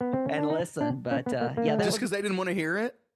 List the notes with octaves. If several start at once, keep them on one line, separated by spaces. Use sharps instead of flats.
B3
C4
C#4
D4
D#4
D4
C#4
B3
A#3
A#3
A3
G#3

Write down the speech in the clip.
And listen, but uh, yeah, that Just because they didn't want to hear it?